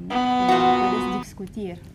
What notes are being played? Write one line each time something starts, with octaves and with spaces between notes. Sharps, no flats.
B3
A#2 F#4